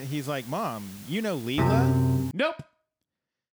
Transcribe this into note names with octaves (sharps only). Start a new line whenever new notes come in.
F#2 C3